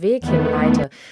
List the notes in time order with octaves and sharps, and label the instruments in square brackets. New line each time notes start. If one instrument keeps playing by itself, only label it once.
[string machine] E2 D#3 A3 B3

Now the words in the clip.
Weg hinleite,